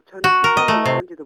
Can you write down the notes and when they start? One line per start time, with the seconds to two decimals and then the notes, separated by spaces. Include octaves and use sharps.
0.24 F#4
0.44 A#4
0.57 D#5
0.68 A3
0.85 C3